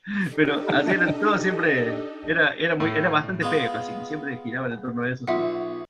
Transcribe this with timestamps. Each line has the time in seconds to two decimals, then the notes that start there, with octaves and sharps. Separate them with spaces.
0.21 D4 D#4 G4 A4 D#5
2.80 A2
3.42 G#3 B3 F4
5.28 B1 F4 E5 F#5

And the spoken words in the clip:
pero, así era todo siempre, era, era, muy, era bastante feo, así que siempre giraba en torno a eso sus,